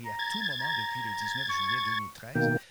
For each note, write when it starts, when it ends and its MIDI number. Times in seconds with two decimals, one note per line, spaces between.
0.06 0.41 82
0.19 1.99 92
0.19 1.99 93
0.61 1.44 82
1.50 2.08 85
2.35 2.57 47
2.35 2.57 51
2.35 2.57 58
2.35 2.55 79